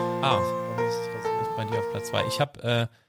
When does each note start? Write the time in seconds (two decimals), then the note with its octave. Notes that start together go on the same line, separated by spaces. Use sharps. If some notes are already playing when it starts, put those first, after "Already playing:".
Already playing: A#2 F3 C5
0.31 C5
0.78 A#4
1.25 A4
1.72 A#4
2.19 C5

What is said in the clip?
Ah, Bei mir ist es rasieren. ist bei dir auf Platz zwei. Ich habe äh,